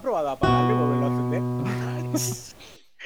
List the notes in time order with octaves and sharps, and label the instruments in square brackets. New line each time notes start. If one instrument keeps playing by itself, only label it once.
[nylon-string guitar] B2 F#4